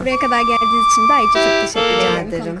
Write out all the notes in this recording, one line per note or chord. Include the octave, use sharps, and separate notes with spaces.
D6
E4 G4
A#3 A4